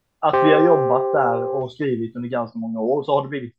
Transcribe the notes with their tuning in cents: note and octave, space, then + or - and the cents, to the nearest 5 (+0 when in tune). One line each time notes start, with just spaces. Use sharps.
G4 +5 C5 +0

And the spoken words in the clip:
att vi har jobbat där och skrivit under ganska många år så har det blivit